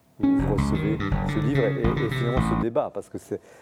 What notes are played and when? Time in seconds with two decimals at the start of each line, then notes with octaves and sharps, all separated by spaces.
0.23 C#4
0.39 F1
0.58 C#2
0.74 D#3
0.99 G2
1.11 F#1
1.28 D3
1.55 C#3
1.84 A1
1.97 D3
2.11 C3
2.36 A1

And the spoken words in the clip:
vous, recevez ce livre et, et finalement ce débat Parce que c'est-